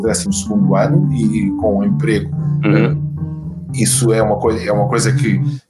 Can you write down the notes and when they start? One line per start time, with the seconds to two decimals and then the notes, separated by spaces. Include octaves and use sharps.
0.06 F2 F3
0.26 G3
0.32 F2
0.46 A3
0.59 D3
0.65 C4
0.84 D3 D4
1.03 C4
1.10 F2
1.23 A#3
1.36 F2
1.43 D4
1.62 F2 C4
1.81 A3
1.88 D3
2.00 F3
2.14 F2
2.32 D#3
2.39 D3 F3
2.65 D3
2.79 D#3
2.91 F2
3.17 F2 D#3
3.43 F2
3.69 C3
3.94 C3
4.21 F2
4.47 F2
4.72 C3 D#3
4.98 C3
5.11 D3
5.24 C3 D#3
5.37 D3